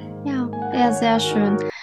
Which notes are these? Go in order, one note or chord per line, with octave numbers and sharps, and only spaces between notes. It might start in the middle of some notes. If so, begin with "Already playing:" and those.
Already playing: G#2 D#3 A#3
G#2
A#3 G#5
F#5
G#5
D#3 C#5
G#2 A#4
F#4
D#4
F#4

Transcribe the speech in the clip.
Ja, ja, sehr schön.